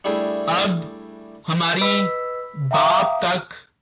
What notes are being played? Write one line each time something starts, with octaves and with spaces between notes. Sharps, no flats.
G3 A3 D4 E4 G4 G#4
B4 D#5 B5 E6 B6
E5 F5 G5 A#5 D6 D#6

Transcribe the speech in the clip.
अब हमारी बाप तक